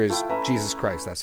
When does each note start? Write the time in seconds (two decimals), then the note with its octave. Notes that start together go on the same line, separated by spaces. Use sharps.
0.09 A3 E4 F4 G5
0.29 C#4 B4 E5 A#5 B5